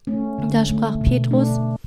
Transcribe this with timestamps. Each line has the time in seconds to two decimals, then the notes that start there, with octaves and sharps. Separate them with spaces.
0.07 A3 C#4
0.38 D3
0.69 A3
1.01 B2
1.31 A3 D4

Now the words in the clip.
Da sprach Petrus: